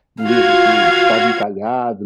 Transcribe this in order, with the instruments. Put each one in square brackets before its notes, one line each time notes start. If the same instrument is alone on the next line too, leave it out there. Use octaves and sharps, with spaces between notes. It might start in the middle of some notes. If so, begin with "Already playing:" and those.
[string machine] F4 F#4 G#6 [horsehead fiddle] F5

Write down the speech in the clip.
livro que estava encalhado,